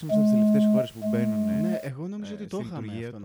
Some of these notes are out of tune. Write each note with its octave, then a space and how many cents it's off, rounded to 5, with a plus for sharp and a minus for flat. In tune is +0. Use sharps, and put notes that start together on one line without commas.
G#3 +35
G#3 +45